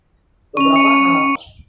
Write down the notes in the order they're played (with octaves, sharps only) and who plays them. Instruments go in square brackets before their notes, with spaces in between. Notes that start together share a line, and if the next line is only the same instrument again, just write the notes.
[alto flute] C#4 [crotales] C#6 F7
[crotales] C#7 D#7